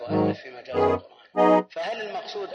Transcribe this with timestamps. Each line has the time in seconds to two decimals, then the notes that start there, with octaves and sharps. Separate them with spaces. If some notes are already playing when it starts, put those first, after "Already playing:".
0.08 G#2 D#3 F#3
0.73 F#2 D#3 B3 G#4
1.36 F#3 B3 D#4 G#4 D#5